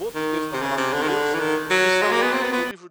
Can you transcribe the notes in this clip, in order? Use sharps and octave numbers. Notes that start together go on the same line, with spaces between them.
D#3
C3
C#3
C3
D3
D#3
D3
E3
D#3
F#3
G#3
A#3
B3
C4
B3
B3